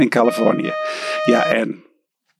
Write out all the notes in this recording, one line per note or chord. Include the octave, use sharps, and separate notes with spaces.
D#5
D#5
D#5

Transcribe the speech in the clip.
in Californië. Ja, en